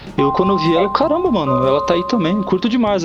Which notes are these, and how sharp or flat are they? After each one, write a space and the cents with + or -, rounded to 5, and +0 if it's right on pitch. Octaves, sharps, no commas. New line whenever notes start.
G5 +0 C6 +0
C#5 +0 C6 +0 D#6 +0